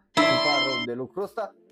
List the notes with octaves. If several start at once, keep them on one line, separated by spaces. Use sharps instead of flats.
D4 E4 C6